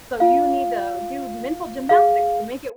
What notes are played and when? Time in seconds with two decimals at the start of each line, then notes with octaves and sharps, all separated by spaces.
0.20 F4 F5
1.89 G#4 F5